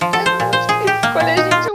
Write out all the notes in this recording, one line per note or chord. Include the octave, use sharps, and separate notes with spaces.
F3
A4
C5
A#2
C5
G#4
G4
A#3
A#2
D#4
F4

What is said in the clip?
é muito difícil escolher, gente. Eu